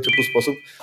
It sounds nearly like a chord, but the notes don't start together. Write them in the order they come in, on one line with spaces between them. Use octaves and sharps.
G7 D7 B6 D#7